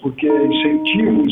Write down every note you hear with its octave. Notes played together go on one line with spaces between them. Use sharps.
D#4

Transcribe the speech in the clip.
porque incentivo em